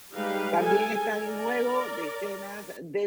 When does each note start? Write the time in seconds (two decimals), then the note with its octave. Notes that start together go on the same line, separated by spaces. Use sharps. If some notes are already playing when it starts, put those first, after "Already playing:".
0.12 G3 G#3 D#4 G4 B4 F5
0.55 G#4 A4 G#5
1.20 A#4 D5